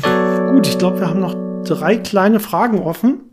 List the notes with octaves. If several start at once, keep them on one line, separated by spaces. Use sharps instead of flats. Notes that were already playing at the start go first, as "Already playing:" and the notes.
F#3 B3 A4 C#5 D5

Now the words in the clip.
Gut, ich glaube, wir haben noch drei kleine Fragen offen.